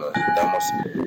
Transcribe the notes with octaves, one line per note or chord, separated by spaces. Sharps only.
G#5 F#6 A#6